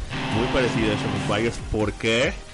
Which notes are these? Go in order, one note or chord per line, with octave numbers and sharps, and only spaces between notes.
D2 C3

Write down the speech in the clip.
muy parecido a Age of Empires. ¿Por qué?